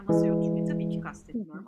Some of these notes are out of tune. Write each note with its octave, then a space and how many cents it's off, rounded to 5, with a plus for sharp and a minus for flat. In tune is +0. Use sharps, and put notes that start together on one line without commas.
E3 +20 G#3 -10